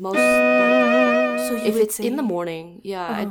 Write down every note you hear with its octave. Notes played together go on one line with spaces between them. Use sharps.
B3 D#5